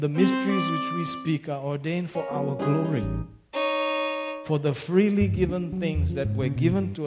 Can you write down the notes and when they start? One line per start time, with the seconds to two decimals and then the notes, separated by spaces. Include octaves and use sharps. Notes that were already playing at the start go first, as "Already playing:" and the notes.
0.16 C4 C5
0.51 D5
2.15 C#4 A#4
2.31 F#3 B3
2.59 E3 G3 C#4 D#4 G#4
2.85 D#4
3.03 A1
3.53 D#4 C#5
5.21 G2
5.35 D2
5.49 D4
5.72 F#3
5.95 E2
6.09 F3
6.25 G#2
6.42 C#3
6.56 B2
6.71 G2